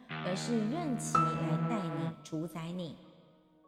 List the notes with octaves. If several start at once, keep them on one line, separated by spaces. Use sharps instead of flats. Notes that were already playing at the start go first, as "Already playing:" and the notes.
D#2
E3 E6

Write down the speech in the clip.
而是任其来带你、主宰你，